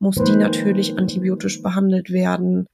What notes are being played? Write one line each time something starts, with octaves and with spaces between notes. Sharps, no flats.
D#3 F3 G#3 A#3 B4 C5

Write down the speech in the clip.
muss die natürlich antibiotisch behandelt werden.